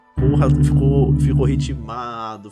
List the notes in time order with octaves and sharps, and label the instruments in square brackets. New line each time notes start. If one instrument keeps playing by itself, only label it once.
[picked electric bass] C#2 B2 D3